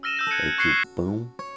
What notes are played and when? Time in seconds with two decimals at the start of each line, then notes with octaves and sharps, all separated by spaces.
0.03 E6 F6 A#6 D#7 E7
0.17 E6 G6 A#6
0.30 F#6 G#6 C#7 D#7
0.58 C#6 F#6 G#6 C7 C#7 G7